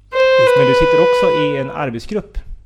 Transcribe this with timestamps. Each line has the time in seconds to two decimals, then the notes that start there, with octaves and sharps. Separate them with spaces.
0.13 C5
0.47 B4